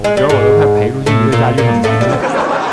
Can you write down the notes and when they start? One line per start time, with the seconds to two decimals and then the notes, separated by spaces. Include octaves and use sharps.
0.04 G#3
0.17 G3
0.29 G#2 G#3
1.06 A2 A3
1.32 A#2 A#3
1.58 A#2 A#3
1.84 A2 A3
2.01 G3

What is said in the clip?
我觉得我都快赔出去一个家具城了，真的。